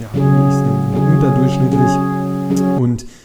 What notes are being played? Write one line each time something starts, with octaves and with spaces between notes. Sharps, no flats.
C#3 F#3 C#4 G#4
C#3 F#3 C#4 G#4
F#3 C#4 G#4
F#3 C#4 G#4